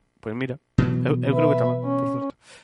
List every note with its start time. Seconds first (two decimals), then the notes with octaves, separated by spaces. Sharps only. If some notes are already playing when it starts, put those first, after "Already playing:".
0.78 B2 E3 F#3
1.29 B4 E5
1.84 C#4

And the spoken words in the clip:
Pois mira, eu, eu creo que tamén, por certo.